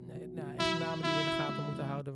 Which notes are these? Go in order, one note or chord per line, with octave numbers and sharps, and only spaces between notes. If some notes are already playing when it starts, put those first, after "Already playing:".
Already playing: B1 B2
B1
B1
F#2 E4
F#2
F#2 E4
C#3
G#3
E2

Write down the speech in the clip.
nou, echt namen die we in de gaten moeten houden?